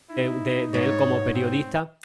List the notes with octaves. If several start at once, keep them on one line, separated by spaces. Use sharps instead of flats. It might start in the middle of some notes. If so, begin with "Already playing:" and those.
D#4 E4
G#2 C#5
C4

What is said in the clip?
de él como periodista.